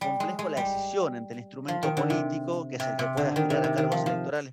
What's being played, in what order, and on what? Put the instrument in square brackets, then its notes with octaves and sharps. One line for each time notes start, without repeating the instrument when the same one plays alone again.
[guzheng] G3
G#3
G#3
G3
F3
D#3
D3
C3
C3
C3
D3
D#3
C3
C3
D#3
F3
F3